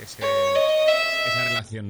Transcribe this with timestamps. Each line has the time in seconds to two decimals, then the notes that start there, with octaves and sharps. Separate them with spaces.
0.22 C#5
0.55 D#5
0.88 E5